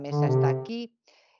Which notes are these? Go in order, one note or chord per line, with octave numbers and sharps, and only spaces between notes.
D3
C3